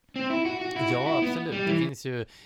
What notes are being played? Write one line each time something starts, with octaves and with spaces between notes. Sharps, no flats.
C4
E4
F#4
F#4
E4
F#4
E4
B3
G3
E3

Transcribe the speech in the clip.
Ja, absolut. Det finns ju